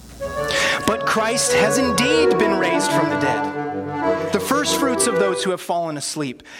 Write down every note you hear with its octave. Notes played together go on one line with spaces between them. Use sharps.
E2 C#5
D3 D5
E2 C#5
D3
E2
D3
E2
D3 C#5
E2 B4
D3 C#5
E2 C#5
D3 B4
E2 A#4
F#4
D3 E4
E2
D3
G2 D4
D3 E4
G2 D4
D3
G2
D3
G2
D3
D4
F#2 E4
E3
F#2
E3
F#2 E4
E3
F#2 G4
E3 B4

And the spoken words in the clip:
But Christ has indeed been raised from the dead, the first fruits of those who have fallen asleep.